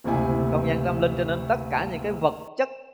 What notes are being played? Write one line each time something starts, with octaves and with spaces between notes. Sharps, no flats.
F#1 D2 C3 E4 G#5